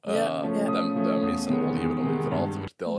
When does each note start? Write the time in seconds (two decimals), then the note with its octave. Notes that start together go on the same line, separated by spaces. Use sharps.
0.14 C#3
0.42 F3 A3 C#4
0.68 C#3 D#6
0.96 F3 A3 C#4
1.22 E2 D#6
1.49 C3 D#3 G#3 B3
1.77 E2
2.03 C3 D#3 G#3 B3
2.31 G2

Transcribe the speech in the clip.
Ja, Eh, ja. Dat, dat mensen nodig hebben om hun verhaal te vertellen.